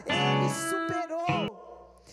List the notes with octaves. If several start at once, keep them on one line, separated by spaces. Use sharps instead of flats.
C#3 F#3 G#3 B3 D4
E4
E3 G#3